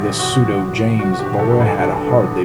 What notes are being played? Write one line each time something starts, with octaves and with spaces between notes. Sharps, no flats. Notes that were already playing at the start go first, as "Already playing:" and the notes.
Already playing: A1 F#3 G4
A1 F#4
A1
A1
G2 F#4
G4
A1
A4
G2
B4
G2 A4
A1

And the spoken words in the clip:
this pseudo James boy had hardly